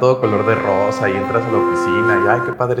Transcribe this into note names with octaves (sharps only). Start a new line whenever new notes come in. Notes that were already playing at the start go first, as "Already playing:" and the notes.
C4
F4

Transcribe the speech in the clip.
todo color de rosa y entras a la oficina y ay, qué padre